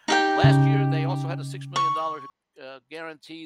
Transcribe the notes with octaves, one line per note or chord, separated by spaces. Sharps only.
D#4 G4 G5
C#3
C#6